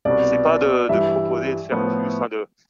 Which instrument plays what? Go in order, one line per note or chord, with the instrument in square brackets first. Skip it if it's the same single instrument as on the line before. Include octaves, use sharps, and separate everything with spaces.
[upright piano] C2 B2 B3 [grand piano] D5
[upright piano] G2 E3 G3 [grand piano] E5
[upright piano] A2 F3 B3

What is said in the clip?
C'est pas de, de proposer de faire plus, enfin de,